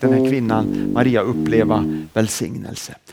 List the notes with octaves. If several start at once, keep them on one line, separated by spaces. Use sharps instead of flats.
C3
G1
D#2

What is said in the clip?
den här kvinnan, Maria, uppleva välsignelse.